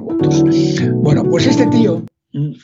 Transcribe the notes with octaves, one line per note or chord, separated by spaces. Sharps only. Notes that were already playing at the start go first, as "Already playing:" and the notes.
E4
E2 D3 F#3 F#4
E4
E2 D3 F#3
B1 B2 A3
B1 B2 A3 E4
F#4
B1 A2 E3 A3 E4
D4
D4
B1 A2 E3 A3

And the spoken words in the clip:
votos. Bueno, pues este tío